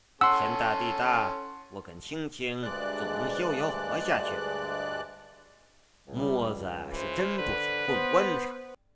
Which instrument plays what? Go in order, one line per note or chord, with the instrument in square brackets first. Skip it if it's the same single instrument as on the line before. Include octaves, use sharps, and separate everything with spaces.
[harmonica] C#4 A4 [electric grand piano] F#5 C6 [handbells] E6
[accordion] D2 G2 G#3 D5 F#6
[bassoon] C#2 [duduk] G3
[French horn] E3 [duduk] C5
[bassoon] D3 [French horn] B4
[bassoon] B3 [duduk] C5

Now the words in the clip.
天大地大，我跟青青总能逍遥活下去。木子是真不想混官场，